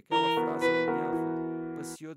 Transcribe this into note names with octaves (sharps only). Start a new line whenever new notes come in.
E3 A#4
B3 F#4 A#4
E3 B4
B3 F#4 A#4
E3